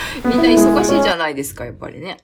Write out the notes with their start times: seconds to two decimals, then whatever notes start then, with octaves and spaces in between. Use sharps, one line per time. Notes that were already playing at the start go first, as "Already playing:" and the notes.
0.24 B3
0.38 E4
0.57 G#3
0.89 C#4